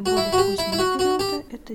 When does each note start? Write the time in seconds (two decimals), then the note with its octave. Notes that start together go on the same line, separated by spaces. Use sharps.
0.06 F#4
0.17 E4
0.33 F#4
0.38 G4
0.58 E4
0.72 E4
0.79 F#4
0.99 F#4
1.19 G4